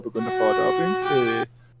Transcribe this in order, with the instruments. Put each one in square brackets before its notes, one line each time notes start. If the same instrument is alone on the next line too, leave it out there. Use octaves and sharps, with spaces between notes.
[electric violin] F#4
G4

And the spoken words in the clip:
begyndt at botte op. Ikke? Øh,